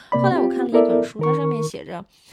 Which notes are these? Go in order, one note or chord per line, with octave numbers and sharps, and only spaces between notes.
C3 A#3 D5 B5
C4 F4 G4
B3 E4 A4 A#4 D5 E5
D#3 A#4 C#6